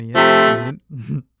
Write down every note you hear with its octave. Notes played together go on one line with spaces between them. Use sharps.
C3 F3 A3